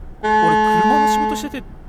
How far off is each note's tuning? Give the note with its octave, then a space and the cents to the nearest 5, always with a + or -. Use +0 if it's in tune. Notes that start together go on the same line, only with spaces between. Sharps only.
A3 -40